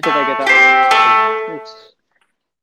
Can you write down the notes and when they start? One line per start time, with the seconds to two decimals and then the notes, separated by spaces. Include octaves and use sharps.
0.03 A3
0.47 C4 G4
0.91 A3